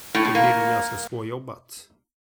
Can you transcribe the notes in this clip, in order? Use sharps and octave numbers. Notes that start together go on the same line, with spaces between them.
A2
A2
A#3